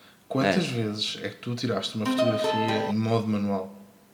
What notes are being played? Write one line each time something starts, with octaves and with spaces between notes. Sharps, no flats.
C4
D#5
A4
G3